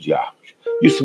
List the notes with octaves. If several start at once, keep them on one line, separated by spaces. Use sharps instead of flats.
A#4
G4